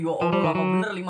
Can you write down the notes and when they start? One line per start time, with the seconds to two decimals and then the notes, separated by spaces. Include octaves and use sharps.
0.21 F3
0.33 G3
0.44 D#3
0.55 F#3